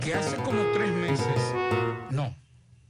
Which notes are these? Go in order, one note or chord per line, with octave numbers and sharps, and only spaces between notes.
D#3
C#3
B2
A#2 G#4
C#3
B2 A#4
B2
F#4
A#2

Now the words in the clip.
Que hace como tres meses, no,